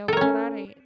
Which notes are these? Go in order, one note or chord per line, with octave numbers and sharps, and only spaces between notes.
C#4 A4 A#4 C#5